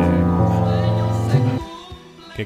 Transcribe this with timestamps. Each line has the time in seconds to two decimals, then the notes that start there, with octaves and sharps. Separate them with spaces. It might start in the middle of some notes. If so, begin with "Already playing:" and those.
Already playing: F2 D3 B3
0.39 A2
0.86 A2
1.33 C3 B3